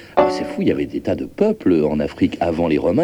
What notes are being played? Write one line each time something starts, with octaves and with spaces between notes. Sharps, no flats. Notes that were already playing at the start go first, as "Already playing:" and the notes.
F#3 D4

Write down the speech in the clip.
Alors c'est fou, il y avait des tas de peuples en Afrique avant les Romains